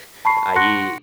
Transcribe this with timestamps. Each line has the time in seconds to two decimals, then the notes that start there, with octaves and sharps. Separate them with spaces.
0.25 A5 B5 C#6 C7
0.56 F#5 C6 C#6 F#6 A#6 C#7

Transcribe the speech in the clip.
ahí